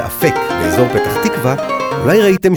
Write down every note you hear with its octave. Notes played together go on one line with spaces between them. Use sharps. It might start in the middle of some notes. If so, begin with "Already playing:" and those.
Already playing: A#2
C4 G4
A#4
C4 F4
D#4
G4
C4 F4
G4
G#4
G#2
A#4
G3
C4 D#5
C#5
C5
C#3 A#4
A#3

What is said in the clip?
אפק באזור פתח תקווה, אולי ראיתם